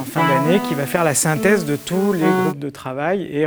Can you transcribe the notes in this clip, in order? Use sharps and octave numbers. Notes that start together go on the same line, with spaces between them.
E3 E4
B3
A3
G#3
F#3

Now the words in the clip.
en fin d'année qui va faire la synthèse de tous les groupes de travail et